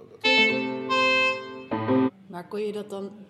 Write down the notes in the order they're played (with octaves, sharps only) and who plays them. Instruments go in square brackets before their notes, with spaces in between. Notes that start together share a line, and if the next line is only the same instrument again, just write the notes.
[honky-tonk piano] C4 [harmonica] A4
[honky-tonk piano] A3
C3 C4
[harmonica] C5
[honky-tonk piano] A2 A3
C3 C4